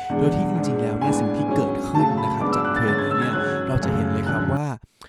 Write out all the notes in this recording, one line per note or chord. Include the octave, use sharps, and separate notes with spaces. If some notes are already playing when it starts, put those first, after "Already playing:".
Already playing: F#5
E2 B2 G#3 D4
G#2 G#3 D4
A2 G#3 B3 D4 G#5
G#2 F#3 C#4
C#3 F#3 A3 A5
B5
G#2 F#3 B3 D4 D6
E6
F#6
A6
D3 G#3 C#4 A6
G#6
E6
G#6
G#2 F#3 C#4 F#6
F#2 C#3 F#3 A3
F#2 D3 F#3 F#6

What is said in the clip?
โดยที่จริง ๆ แล้วเนี่ยสิ่งที่เกิดขึ้นนะครับจากเทรนด์นี้เนี่ยเราจะเห็นเลยครับว่า